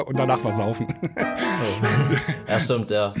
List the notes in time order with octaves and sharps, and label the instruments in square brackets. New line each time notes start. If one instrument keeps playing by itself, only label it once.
[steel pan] G3 A3 F4 G#5
E4 F5 G#5
B3 D4 D#5 E5 G5
E4 F#4 D#5 A5
G#3 A3 F#4 G#4 F#5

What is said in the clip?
Und danach war saufen. Oh. ja, stimmt, ja.